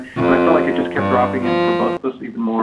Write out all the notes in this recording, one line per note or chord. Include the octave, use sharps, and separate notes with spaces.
F2
G2
F3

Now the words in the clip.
And I felt like it just kept dropping in for both of us, even more